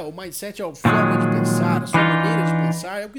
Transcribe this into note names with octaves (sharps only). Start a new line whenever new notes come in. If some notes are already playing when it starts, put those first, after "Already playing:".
A#2 D#3 F3 F#3 G#3
E3 D4 D#4 F4